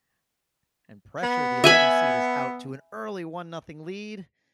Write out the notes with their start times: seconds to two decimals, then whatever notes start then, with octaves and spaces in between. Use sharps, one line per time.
1.23 B3
1.64 E5 G#5 B5